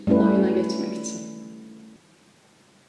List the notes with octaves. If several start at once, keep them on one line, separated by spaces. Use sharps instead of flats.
G3 A3 C#4 E4 B4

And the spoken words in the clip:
oyuna geçmek için.